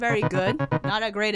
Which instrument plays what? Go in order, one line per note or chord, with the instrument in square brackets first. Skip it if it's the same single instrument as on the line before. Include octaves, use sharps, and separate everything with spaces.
[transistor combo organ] C#3
B2 D#3
C#3
B2
C#3
B2 D#3
C#3